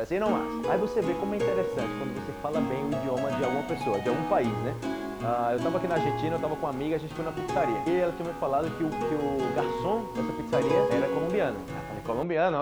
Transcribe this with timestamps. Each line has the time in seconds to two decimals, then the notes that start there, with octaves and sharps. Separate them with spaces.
0.26 A#3 D#4
0.63 B2 G#4 B4
1.02 G#3 C#4 E4
1.39 B2 A#4 C#5
1.78 G#3 D#4
2.16 F#2
2.53 D#3 A#3 C#4 E4
2.92 G#2 C#5 E5
3.17 C#5 E5
3.30 F#3 B3 D#4
3.42 D#5 F#5
3.69 C#3 F#5
3.81 G#5
3.93 D#5 F#5
4.06 E3 B3 D#4
4.44 A#2 G#4
4.82 G#3 C#4 E4 F#4
5.20 B2
5.58 F#3 C#4 E4
5.91 F#4
5.96 A#2 G#4
6.34 F#3 C#4 E4
6.72 D#2
7.10 D#3 F#3
7.37 F#4
7.48 C#3 G#4
7.86 F#3 C#4
8.25 E2
8.63 B2 G#3
8.92 G#4
9.01 E2 F#4 A#4
9.20 G#4
9.39 C#3 F#3 B3 G#4
9.58 F#4 A#4
9.78 B2
10.15 A#3 D#4
10.53 C#3 B4
10.62 A#4
10.69 G#4 B4
10.91 F#3 C#4
11.30 E2
11.68 C#3 E3
12.05 D#3